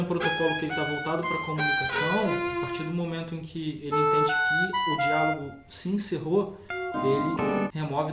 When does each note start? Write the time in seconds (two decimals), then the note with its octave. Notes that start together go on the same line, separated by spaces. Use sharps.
0.20 G#5
0.69 F#5
1.22 C6
1.58 G5
1.91 B4
2.25 F4
3.92 A4
4.29 F#5
4.73 B5
4.98 F5
6.70 F#4 F5
6.94 G#1 A2 D3 D#4 C6
7.39 D#1 D3 G3 G#3 B3 G#4 A4 G5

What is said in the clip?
um protocolo que está voltado para a comunicação, a partir do momento em que ele entende que o diálogo se encerrou, ele remove